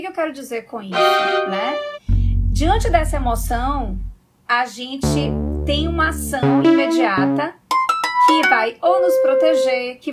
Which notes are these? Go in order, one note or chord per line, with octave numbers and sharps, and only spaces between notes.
F#4 G4 D#5 F5 G5
D5
F#1 E2
D2
C#3
E4
C#3
C6
E6
B5
C#5
F#4
C5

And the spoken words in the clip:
que eu quero dizer com isso, né? Diante dessa emoção, a gente tem uma ação imediata que vai ou nos proteger, que